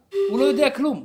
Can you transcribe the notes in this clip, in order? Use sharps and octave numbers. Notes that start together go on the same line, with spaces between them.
G4
G4